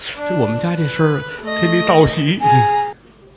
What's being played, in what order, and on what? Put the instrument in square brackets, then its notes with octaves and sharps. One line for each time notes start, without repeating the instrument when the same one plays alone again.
[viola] D4
B4
A3 D#5
[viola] G#4 A#5 [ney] G#5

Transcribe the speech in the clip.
这我们家这事儿给你道喜。